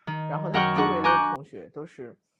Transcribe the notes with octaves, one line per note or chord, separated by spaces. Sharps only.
D#3
F#2 A#4 F#5 G5 C#6 F6
D4 D#4 F#5 C#6
G#5 A#5 C#6 D6 F#6 G6